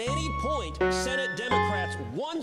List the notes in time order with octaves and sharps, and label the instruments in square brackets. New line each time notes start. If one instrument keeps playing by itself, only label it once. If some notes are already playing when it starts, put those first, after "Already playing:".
[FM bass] C#2 [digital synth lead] C#6
[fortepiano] F#3 [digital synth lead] F#4
[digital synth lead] A6
[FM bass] F#2 [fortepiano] G#4 C6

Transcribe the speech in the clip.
any point, Senate Democrats, one